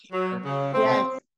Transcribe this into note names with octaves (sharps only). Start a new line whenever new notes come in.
F#3
C#3
C4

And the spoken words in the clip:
here. yes.